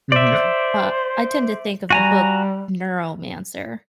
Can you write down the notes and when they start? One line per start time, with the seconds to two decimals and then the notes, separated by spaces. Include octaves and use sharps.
0.12 C5 D5 E5
1.90 G3 F#4 G#5 A#5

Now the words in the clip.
Mhm. Okay. Uh, I tend to think of the book Neuromancer.